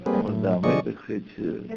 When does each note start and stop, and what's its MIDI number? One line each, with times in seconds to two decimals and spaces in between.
0.06 0.21 55
0.06 0.21 58
0.06 0.21 60
0.06 0.21 68
0.06 0.21 71
0.28 0.55 45
0.64 0.80 50
0.64 0.80 53
0.64 0.80 68
0.64 0.80 74
0.64 0.80 75
0.64 0.80 85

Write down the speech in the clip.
может, да, мы, так сказать,